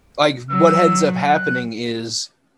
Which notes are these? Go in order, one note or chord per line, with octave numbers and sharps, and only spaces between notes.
F#3 E6
F#6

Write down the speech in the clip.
like what ends up happening is